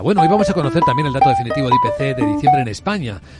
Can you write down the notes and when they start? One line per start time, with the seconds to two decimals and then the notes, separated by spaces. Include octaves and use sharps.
0.18 G5
0.39 D5
0.63 E4
0.82 B5
1.21 G5
1.50 D#5
1.71 B5
1.86 D5
2.00 D#5
2.21 D4
2.47 F#5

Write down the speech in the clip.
Bueno, hoy vamos a conocer también el dato definitivo de IPC de diciembre en España.